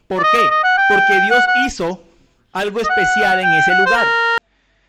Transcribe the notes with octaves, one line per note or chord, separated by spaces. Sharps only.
D5
D#5
D#5
D#5
F#5
G5
F#5
F#5
D#5
F#5
G5
F#5
C5
A#4